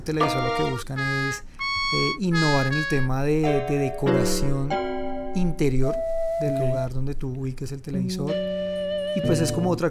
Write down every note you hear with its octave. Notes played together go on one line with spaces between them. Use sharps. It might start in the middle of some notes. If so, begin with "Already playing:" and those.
B3 D#4 A#4 F5 D6
G#4
C#6
G#4
C#5
G#4 D5 E5 F#5
F#3 D#4 F4 G4 B4 C#5
C4 F#4 D5 G5
E5
F#3
D5
A#2 D3 B3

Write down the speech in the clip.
televisor lo que buscan es eh, innovar en el tema de, decoración interior del lugar donde tú ubiques el televisor. Y pues es como otra